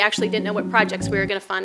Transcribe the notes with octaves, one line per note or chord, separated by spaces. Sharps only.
F#3
F#3
F#3
F#3
A1